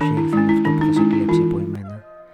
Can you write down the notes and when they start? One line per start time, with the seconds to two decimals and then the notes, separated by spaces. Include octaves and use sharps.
0.01 D#3 D4
0.17 E4
0.33 G#3 C#4 E4
0.49 E4
0.65 D#3 D4
0.81 D#4
0.96 G#3 C#4 E4
1.13 E4
1.28 E3 F4